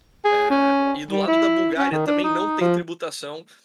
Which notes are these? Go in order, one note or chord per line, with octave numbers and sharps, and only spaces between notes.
G#4
C#4
G3
E4
C#4
D#3
D4
D#4
F3